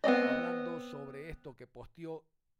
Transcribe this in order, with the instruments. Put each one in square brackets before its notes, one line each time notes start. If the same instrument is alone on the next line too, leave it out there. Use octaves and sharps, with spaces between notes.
[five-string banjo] B3 C4 D5 D#5